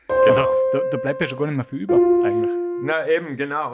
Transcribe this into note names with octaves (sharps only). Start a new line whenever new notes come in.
C5
F4